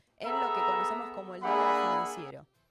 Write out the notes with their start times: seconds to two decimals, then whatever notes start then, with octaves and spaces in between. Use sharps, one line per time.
0.25 B3 G#4 A4 E5 A#5
1.43 A#3 D4 G#4 E5 F#5 B5